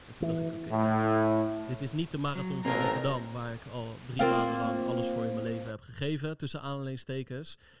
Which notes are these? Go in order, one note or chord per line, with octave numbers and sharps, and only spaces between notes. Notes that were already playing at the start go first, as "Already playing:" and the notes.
E3
A2
F#3
A1 A#3 C4 C#4 F4 A#4
A#3 C4 F4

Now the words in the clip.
En toen dacht ik, oké, nou ja, dit is niet de marathon van Rotterdam, waar ik al drie maanden lang alles voor in mijn leven heb gegeven, tussen aanhalingstekens.